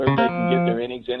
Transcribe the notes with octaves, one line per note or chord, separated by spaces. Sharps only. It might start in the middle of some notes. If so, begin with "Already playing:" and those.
C#3
A#3
F3